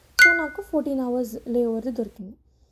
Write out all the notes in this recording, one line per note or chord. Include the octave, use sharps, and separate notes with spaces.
F#6 C7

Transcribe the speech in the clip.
సో నాకు ఫోర్టీన్ అవర్స్ లేఓవర్ది దొరికింది.